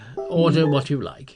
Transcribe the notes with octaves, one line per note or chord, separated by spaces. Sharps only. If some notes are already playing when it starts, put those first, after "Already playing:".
G4 E5
F3 D4
A4 B4 G#5 A6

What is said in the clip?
Order what you like.